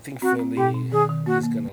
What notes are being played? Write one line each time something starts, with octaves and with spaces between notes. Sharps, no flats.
C4 F#4
C4
B2 G4
B2
D#3 G#4
D#3
A#3 F#4
A#3